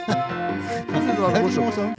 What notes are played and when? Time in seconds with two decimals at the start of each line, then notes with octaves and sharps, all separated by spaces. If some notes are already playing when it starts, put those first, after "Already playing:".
Already playing: F4
0.10 C3
0.29 F1
0.49 G2
0.68 A#3
0.88 G2
0.94 D#4
1.08 G2 F4
1.28 A#3
1.48 G2
1.68 G#3